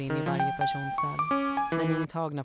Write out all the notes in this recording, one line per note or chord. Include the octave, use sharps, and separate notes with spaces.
D#3
F3
G5
G5
C#6
D6
C#4
G#5
E3